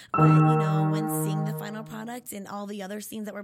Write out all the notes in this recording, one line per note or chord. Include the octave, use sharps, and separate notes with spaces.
D#3 E6